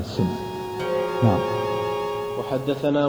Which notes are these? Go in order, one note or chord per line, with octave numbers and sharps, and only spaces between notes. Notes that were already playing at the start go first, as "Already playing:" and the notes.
F#4 G#5 A#5
F3 G#4 C#5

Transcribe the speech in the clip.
السنة نعم. وحدثنا